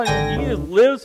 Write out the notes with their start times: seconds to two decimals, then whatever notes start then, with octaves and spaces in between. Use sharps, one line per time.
0.05 G#1 D3 G5 G#5 A#6
0.36 C#2 D3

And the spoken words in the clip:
and he is, lives